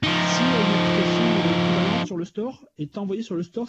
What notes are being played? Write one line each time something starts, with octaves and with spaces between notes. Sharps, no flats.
F3 D#4